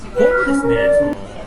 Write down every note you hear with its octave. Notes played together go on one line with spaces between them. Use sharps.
B4
F6
C#4
A#4
D5
D4